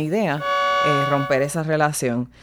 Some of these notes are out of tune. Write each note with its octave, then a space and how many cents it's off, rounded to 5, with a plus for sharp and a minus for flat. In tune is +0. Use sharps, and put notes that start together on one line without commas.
C#5 +40 F#5 +0